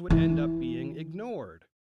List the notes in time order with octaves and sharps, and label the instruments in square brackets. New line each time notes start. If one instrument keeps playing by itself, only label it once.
[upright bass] E3